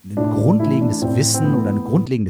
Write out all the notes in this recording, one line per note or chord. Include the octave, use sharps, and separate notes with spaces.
A2 D4
E3 A3 E4
D4
A2 C4
C4
E3 A3 B3
A2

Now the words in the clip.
ein grundlegendes Wissen oder eine grundlegende